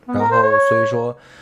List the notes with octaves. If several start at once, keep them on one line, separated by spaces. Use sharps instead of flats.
B3
A#4
C5
C#5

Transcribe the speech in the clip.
然后所以说，